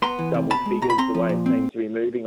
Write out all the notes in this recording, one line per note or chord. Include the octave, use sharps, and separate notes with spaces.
B3 A#5 C6
E3
C3
B2 A5 B5
G#3
B2 A#5
B5
C4 A#5 C6
F3
A#2
C4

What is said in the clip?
double figures the way it seems to be moving.